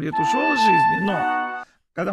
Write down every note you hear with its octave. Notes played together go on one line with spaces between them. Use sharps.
B3 E4 A5
B3 D#4 F#4 F#5